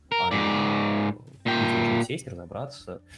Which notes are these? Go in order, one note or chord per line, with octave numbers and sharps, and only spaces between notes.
A#4
G#2 D5
A#2 G5